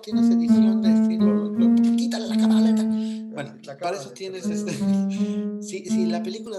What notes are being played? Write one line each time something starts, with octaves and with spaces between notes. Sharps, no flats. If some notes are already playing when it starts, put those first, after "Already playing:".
A#3
A3
A3
G#3
A#3
A3
G#3
G3
G#3
A3